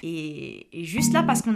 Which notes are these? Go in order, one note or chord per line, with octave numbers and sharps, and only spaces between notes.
D#3 G3 A#3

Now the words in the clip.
et, juste là, parce qu'on